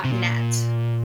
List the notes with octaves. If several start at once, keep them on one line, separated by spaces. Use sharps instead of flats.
C3
A#2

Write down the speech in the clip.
.net.